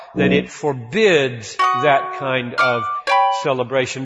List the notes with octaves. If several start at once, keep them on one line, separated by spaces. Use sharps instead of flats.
B1
F#4 F#5 D#6
F#5 D6 F6
C#5 G5 B5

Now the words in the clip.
that it forbids that kind of celebration.